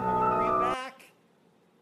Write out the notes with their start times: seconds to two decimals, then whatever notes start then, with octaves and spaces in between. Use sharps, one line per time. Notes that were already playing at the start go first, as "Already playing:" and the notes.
Already playing: B1 B2 F#3 A5 D#6
0.22 E6
0.31 D#6
0.47 D6